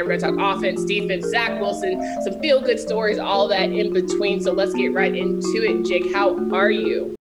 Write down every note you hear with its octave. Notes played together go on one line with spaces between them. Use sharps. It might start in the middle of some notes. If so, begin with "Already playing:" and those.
F3 G4 A4
F4 G4
D4
A3
F4
F3 F4 G4
F3 F#4 G#4
D4 G#4 A#4
F5
A3 D5 E5
E5
D#5 F5
D#4
D#5 F5
C4 E5
D#5 F5
F5
A3 D5 E5
A3 C#5 D#5
D#4 C5 D5
F#3 C5 D5
D#4 B4 C#5
A#3 A#4 C5
F#3 F4 G4
F4
F#3
F#4
D#4
F4 G4
F#3 F#4
F#4
E4
F#4
B3
F#4 G#4
F#3 F#4 G#4
F#3 F4 G4
E4 F#4
A3 F4
F#4
F4
F#4
D4
F4
A3 F#4
G#4
A3 F4 G4
A4
F4 F#4 G#4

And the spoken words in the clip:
We're going to talk offense, defense, Zach Wilson, some feel good stories, all that in between. So let's get right into it. Jake, how are you?